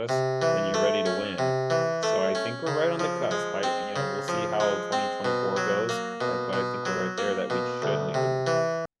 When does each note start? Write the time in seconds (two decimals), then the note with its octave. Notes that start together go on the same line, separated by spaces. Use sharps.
0.09 C3
0.42 E3
0.74 A3
1.06 C#4
1.39 C3
1.70 E3
2.03 A3
2.35 C#4
2.67 C#3
3.00 F3
3.31 G#3
3.63 C4
3.96 C#3
4.28 F3
4.60 G#3
4.92 C4
5.25 B2
5.57 F#3
5.89 A#3
6.21 B2
6.53 B2
6.86 F#3
7.18 A#3
7.50 B2
7.82 D2
8.14 C3
8.47 E3